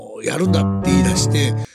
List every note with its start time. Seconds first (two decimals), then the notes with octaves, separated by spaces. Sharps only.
0.45 G2
0.82 E2 F#3
1.14 A2 D3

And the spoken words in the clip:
の、やるんだって言い出して、